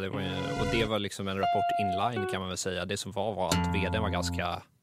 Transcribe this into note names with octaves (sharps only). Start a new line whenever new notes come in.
C#3 B4 F5
E1
F5
F#4
F2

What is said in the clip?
Det var ju, och det var liksom en rapport inline kan man väl säga. Det som var var att vdn var ganska